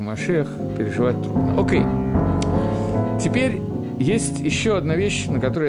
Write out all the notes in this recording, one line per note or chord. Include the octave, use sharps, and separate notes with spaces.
D3 G3 A#3 C#4
G#2 D#3 G3 C4 F4
G#2 D#3 F#3 B3
G1 F2 C3
C2 B2 G3
F#1 F2 C#3 E3 G#3
G#2 F3 A3 C#4
A2 F3 G#3 B3 E4
F#2 D#3 G#3 C#4
C3 F3 A#3 D4 F#4
E2 C#3 E3
F#1 E2 C#3
G1 F#2 D3 G3 B3
A#1 A2 F#3